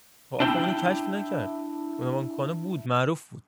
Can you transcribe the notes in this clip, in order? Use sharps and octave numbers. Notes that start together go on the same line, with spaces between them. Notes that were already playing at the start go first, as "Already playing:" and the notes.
D4 E4 G5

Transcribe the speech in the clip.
خب آخه اونو کشف نکرد. اون کانو بود معروف بود.